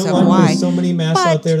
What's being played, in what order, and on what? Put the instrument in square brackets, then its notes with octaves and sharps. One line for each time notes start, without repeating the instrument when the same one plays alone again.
[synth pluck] E3 G3 B3 C4 E4 F4